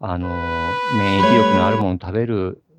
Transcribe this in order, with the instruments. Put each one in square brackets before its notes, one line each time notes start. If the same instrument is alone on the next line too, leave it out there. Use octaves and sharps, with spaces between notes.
[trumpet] B4
[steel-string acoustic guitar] G3 A3 [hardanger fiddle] C#5 [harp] B5